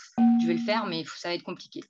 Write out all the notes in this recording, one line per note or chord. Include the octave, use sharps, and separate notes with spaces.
A#3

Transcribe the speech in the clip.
je vais le faire, mais ça va être compliqué.